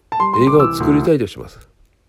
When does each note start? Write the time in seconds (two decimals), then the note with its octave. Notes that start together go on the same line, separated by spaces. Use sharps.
0.12 A5
0.20 G3 C6
0.33 C6
0.41 C2
0.47 D6
0.59 E3 E6
0.80 D2